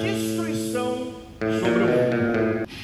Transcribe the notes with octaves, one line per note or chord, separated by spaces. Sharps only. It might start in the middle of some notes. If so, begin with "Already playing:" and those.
Already playing: A2
A2
A#2
B2
A#2
A2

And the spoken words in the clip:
destruição sobre o mundo.